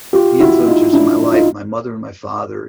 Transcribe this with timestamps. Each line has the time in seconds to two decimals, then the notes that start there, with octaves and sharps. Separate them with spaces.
0.13 F4 G4
0.40 E4 F#4
0.67 D#4 F4
0.93 D4 E4
1.33 D#4 F4